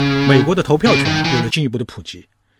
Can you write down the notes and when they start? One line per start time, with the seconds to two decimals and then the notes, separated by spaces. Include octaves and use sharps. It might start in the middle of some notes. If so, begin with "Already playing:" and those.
Already playing: C#3
0.87 C#3
1.06 D#3
1.25 E3